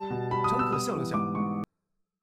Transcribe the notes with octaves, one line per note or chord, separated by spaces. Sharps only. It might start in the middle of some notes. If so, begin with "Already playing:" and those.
Already playing: G3 A5
B2
G3 B5
D#6
B3
E6
G3 D#6
E3
G#2 D6
G#2 C#6